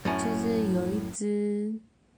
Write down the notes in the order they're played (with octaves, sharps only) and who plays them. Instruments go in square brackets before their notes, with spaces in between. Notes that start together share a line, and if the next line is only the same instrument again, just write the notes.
[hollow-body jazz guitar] F#2 A2 C#4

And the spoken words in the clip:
就是有一只